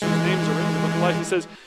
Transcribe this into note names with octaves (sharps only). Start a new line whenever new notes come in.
E3 G#3